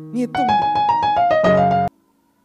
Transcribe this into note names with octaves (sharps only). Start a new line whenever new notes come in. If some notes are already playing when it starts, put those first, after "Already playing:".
Already playing: D#3
F#5
G#5
G#5
G#5
A#5
G#5
F5
D#5
F#2 C#3 D#5
F5
F5